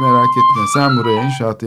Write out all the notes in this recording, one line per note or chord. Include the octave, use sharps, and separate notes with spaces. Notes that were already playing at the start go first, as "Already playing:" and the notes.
Already playing: C6
C6
D6
F6
E6
B5
G5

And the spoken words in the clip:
merak etme sen buraya inşaatı